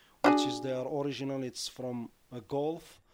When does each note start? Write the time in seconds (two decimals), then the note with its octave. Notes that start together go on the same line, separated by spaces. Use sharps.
0.24 D4 F#4 G#4